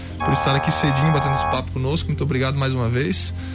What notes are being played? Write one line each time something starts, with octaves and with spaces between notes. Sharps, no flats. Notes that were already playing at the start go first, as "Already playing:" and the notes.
D#2 G#5 C#6